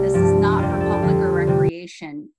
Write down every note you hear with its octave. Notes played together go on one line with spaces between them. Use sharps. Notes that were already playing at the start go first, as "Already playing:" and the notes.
Already playing: C2 A3 C4
G2 F3 D4
F2 C3 G3 F4
G4
A4
G4
F2 D3 F3 F4
C3 G3 C4